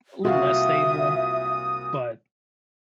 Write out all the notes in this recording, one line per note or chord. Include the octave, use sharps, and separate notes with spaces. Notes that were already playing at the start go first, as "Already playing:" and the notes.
C2 A#2 F#4 E5 F5 D#6